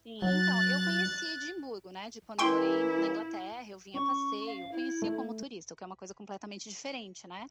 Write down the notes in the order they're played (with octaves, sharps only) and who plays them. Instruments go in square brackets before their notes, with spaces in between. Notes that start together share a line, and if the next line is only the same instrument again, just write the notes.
[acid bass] F#3 [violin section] F#6 A6
[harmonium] E3 A#3 C#4 [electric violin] E4 [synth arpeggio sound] G5 C6
[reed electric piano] C#4 [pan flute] C#6
[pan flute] F5
E4
[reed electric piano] A3